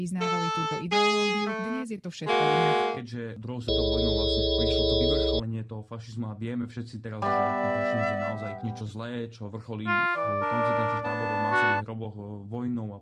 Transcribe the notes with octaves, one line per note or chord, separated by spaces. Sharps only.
A4
G#4
A3
G#3 A#3 F#4
B1 E4 G#4 A4 C#5 D#5
G3 B3 D5 E5
F4
E3 D5
D4 A#4
B3 D4 A5
F#4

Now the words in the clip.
vyznávali túto ideológiu, dnes je to všetko inak. Keďže druhou svetovou vojnou vlastne prišlo to vyvrcholenie toho fašizmu a vieme všetci teraz, že ten fašizmus je naozaj niečo zlé, čo vrcholí v koncentračných táboroch, masových hroboch, vojnou a